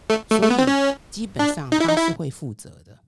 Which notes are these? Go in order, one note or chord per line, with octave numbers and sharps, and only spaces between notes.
A3
A3
A3
B3
C4
C#4
D4
D#4
E4
D#4
E4